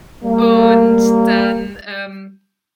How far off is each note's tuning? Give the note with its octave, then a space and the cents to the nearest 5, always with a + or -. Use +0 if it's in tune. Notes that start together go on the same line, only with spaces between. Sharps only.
G3 +0 A#3 -20